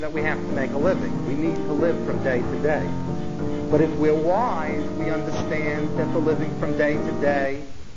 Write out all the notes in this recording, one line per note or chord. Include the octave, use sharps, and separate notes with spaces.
G2 F3 A3
A#2 G3 C4 D#4
F2 C3 D#3 A#3
F1 D#2 D#3
C3 D#3 G3 D4 G4
A#2 F3 A3 D#4
A1 A2 G3
F2 D3 A3
F1 F2 C3
D#2 D3 F3 A3
A1 G2 D3 F3 A3
G1 F2 D#3 A3
C3 F3 A3 D#4
A2 G3 C4
G2 F3 A3 D#4
D3 A3 D#4
A1 G2 F3 A3 D#4
F1 F2 D#3 A3 D4
C2 C3 D#3 A#3
F1 D#2 D3 G3
D#2 D3 A3 D4
A2 F3 A#3 D#4 G4
A2 G3 D4 A4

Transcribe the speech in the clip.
that we have to make a living. We need to live from day to day. But if we're wise, we understand that the living from day to day